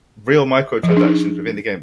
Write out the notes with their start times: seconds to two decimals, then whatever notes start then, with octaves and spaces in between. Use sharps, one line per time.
0.83 F3
0.90 G#4
0.97 D4
1.03 D#4